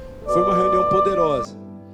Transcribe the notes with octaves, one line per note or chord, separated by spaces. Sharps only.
B2 D5
B2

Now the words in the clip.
Foi uma reunião poderosa.